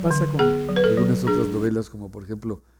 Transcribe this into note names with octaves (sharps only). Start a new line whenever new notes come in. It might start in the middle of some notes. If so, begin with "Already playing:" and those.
Already playing: F#3
D3
B3 G#4
F#3
B4
A4
F#3
D4 G#4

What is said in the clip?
Pasa con algunas otras novelas, como por ejemplo